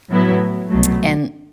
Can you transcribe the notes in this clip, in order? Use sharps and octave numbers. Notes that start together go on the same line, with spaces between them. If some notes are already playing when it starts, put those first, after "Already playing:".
A2 F#3 B3 E4
C2 B2 F#3 A3